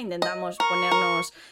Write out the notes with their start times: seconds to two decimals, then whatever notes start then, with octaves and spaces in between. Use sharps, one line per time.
0.22 D#5
0.60 A#4 C#6
0.91 A#4